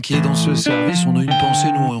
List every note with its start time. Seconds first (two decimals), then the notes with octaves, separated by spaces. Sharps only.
0.13 A2 E3
0.66 D4 B4
0.88 F3
1.28 D3 G5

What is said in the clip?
qui est dans ce service. On a une pensée, nous, on